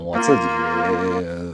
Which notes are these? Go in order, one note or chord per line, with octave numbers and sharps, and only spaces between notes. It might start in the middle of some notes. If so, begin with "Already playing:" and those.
A#3 F4